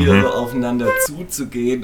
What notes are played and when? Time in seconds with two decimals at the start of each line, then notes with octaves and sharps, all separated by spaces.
0.08 B4
0.85 C5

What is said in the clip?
wieder so aufeinander zuzugehen.